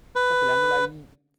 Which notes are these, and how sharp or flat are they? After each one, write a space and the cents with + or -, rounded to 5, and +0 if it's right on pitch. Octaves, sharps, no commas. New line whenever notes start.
B4 +10